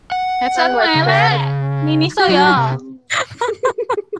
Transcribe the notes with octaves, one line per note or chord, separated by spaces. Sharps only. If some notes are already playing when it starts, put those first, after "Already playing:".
F#5
C#3
F#3
C3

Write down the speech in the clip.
Headset Kan headset. elek. Miniso ya.